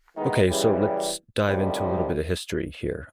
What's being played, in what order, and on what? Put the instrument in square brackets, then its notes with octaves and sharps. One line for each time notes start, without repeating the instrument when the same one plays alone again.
[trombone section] D#3 E3 G#3 A3 B3 D#4
F#2 C#3 E3 G3
F#2 A2 C3 D#3 F3 G3